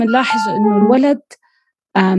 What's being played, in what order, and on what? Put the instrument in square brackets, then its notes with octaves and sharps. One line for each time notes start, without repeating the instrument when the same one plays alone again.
[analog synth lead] F6
[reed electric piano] A5
[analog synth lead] G#4
[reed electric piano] A3